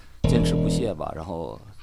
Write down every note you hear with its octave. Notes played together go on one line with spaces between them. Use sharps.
E1